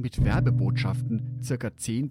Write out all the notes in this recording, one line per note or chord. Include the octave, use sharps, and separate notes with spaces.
B2 D3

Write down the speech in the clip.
mit Werbebotschaften ca. 10.000